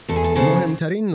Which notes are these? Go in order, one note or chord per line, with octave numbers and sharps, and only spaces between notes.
E2 A4
G#4
A4
C#3 F3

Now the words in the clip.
مهمترین